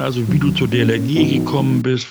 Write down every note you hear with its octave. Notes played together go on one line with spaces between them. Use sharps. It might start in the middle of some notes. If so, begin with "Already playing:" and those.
D#2 D#3 F#3
A#2 A#3 C#4
G#2 E3 B3 D#4 F#4
E3 G#3 D#4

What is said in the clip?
also wie du zur DLRG gekommen bist,